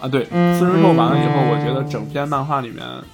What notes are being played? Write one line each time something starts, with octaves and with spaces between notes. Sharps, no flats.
F3
E3
D3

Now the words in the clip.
啊，对，四人兽完了以后，我觉得整篇漫画里面